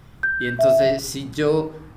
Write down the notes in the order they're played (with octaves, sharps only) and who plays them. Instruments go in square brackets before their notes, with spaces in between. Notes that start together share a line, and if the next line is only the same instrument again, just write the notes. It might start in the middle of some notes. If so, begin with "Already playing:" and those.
[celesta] G6
E5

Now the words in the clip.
Y entonces si yo